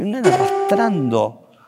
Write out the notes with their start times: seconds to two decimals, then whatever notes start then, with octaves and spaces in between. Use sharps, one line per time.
0.24 F#4
0.31 F#5
0.38 G4